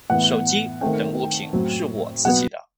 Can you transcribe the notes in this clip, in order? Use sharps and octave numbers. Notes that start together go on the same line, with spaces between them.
A2 E3 B3 F#5
D#3 A3 C4 G5
A2 F#3 C4
B2 F#3 B3 F#5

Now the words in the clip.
手机等物品是我自己的，